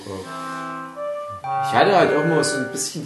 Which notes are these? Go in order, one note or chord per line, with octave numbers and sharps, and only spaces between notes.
E3 C4
D5
C#3 G5
G4 A#4 D5 F#5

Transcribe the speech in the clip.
Go. Ich hatte halt auch mal so ein bisschen